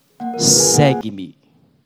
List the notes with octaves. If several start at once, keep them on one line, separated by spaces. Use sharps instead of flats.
A#3 F#5
F4 A#4
B4
G#4 G#5
A#3 F#5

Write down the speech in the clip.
segue-me.